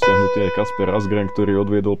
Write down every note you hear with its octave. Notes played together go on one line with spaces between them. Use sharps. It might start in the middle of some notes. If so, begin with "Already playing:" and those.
B4